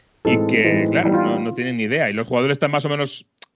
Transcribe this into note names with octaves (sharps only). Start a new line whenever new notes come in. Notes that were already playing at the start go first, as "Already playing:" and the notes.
A2 E3 G#3 C4 D#4 A4
A2 E3 G#3 C4 D#4
E3 G3 B3 D#4 E4
F4